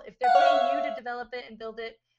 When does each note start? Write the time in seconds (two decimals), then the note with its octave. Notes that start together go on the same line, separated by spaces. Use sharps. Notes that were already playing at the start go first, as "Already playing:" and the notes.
0.24 F#5
0.29 F5
0.35 C#5
0.40 F5
0.46 E5